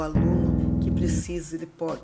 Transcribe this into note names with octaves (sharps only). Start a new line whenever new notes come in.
B1 E2 G#2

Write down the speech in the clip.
aluno que precisa, ele pode,